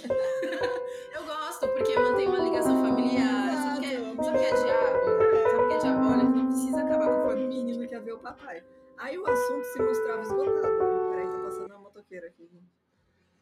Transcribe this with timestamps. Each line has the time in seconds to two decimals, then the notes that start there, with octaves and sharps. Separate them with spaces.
0.10 C5
0.61 B4
1.63 C5
1.81 A4
1.97 B4
2.13 G4
2.26 F#4
2.39 E4
2.53 D#4
2.65 C4
2.90 B3
3.17 C4
4.18 D#4
4.34 C5
4.52 B4
4.69 C5
4.82 B4
4.94 B4
5.07 A4
5.20 A4
5.33 A4
5.45 B4
5.59 B4
5.70 D#4
5.83 C4
5.96 C4
6.09 B3
6.22 C4
6.73 D#4
6.90 D#4
7.06 B4
7.24 C5
9.27 B4
9.79 A4
10.30 G4
10.47 A4
10.64 A4
10.80 F#4